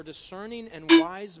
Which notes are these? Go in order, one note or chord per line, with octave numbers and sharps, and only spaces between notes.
E4